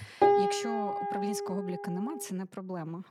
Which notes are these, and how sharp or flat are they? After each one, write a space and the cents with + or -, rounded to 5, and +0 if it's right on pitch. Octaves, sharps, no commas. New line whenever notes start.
G#4 -45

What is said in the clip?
Якщо управлінського обліку нема, це не проблема.